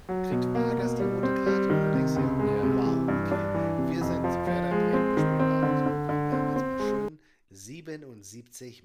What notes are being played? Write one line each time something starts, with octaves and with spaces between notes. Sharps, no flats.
F#3
B2
A#3
B2
G3
C4
G3
D#3
C3
C#2
G#3
C3
E3
G2
D4
E3
C3
F2
F3
F3
G#3
C4
D#3
C4
D3
D3
D3
C4
C4
G#3